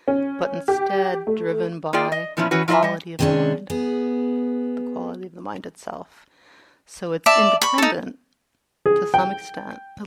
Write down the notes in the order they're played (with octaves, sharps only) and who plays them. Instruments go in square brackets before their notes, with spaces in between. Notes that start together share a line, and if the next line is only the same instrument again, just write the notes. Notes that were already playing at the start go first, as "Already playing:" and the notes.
[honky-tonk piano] C#4
G4
A3
[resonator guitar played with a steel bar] A#3 F4 G#4 D5 G5
D#5
A#2 F3 B3 C#4 E4
E3 C#4 F#4 B4
F3 E4 F4 D5 E5 A#5
G3 D#5
[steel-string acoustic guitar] C3 D#3 G#3 B3 C#4 D4
B3 G#4
[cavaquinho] D5 E5 A5
B5 C#6
D#4 A4
[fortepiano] G#4
G5